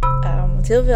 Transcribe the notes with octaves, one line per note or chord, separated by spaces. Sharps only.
C3 B5 E6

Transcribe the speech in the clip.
Um, want heel veel,